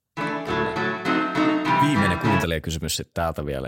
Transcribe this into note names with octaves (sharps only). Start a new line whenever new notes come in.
E3 A3 D4
A2 F#3 A3
A2 F#3 A3
F#3 A3 C4 D#4
F#3 A3 C4 D#4
C3 E3 G3
C3 E3 G3
C#3 E3 A3 C#4 E4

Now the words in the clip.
Kyllä. Viimeinen kuuntelijakysymys sitten täältä vielä.